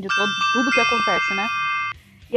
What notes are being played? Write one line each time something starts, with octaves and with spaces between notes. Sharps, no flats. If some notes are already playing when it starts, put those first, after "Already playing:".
D6 F6 G6 E7
D6 E7
F6 C7 D#7